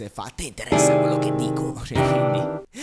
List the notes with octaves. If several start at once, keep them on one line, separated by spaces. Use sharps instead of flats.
C3 D#3 A3 E4 G#4 D5
C3 D#3 E3 D4